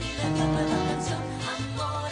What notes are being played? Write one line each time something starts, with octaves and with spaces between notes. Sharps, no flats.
D#3
D#3
D#3
F#3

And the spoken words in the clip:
y le dio nueva canción. Amor,